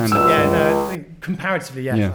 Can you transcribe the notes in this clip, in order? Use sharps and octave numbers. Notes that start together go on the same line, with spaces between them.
C#2 E6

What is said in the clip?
absolutely. yeah. stand-up. No, I think comparatively, yeah, Yeah.